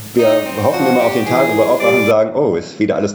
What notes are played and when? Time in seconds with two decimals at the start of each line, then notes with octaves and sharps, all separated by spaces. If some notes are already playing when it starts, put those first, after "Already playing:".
0.18 D#4
0.45 C4
0.72 F3 F#4
0.99 G4
1.26 E3 G#4
1.80 G3 D5